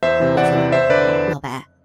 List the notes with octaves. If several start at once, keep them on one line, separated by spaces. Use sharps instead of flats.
E2 C5 E5
C3 E3
E2 D5 F#5
C3 E3
E2 C5 E5
D3 B4 D5
E2